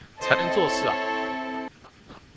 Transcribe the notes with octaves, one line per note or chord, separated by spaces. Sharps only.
C4 E4 A4 C5 D#5
C#5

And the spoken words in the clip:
才能做事啊！